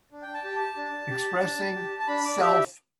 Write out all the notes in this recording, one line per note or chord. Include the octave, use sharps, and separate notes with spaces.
D4
G5
A5
G4
A5
D4
G4
D4
G4
A5
D4 B5
D5
G4 E5